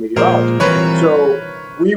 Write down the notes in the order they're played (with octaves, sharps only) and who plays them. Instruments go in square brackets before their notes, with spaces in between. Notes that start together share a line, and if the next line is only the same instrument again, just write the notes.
[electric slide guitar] A#2 F3 G#3 [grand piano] A#4 C5
[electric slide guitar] E3 G3 C4 F4 A#4 [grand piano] B4 C#5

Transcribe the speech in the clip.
meteorologist. So we